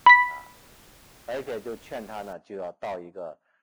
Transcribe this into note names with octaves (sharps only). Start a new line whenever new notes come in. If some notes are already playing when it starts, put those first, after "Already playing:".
B5 B6